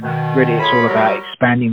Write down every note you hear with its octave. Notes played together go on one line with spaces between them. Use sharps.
B2 D#3
A3 F4 G#4 C#5 B5
F#3 G3 F#4 G4 A#4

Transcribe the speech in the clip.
know, really, it's all about expanding